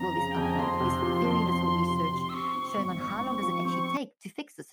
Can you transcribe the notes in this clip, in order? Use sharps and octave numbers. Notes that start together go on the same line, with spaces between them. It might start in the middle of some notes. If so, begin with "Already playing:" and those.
Already playing: F2 A#5
C#3
G5
F2 G#5
A#5
F2 C6
C3
F3
F2
F2
F3
C3
C3
E6
C4 C#6
C4
G#1
G#1
C4
F3
C4